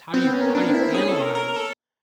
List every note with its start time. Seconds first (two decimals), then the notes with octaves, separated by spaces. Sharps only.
0.13 B3 C4 B4
0.27 B3 B4
0.33 C#4
0.41 A#3 A#4
0.53 D4 A#4
0.60 B4
0.68 C4 C5
0.74 E4
0.81 C4 C5
0.94 C#4 G#4 C#5
1.08 A4
1.22 A#4
1.35 A#4
1.48 A#4
1.56 A4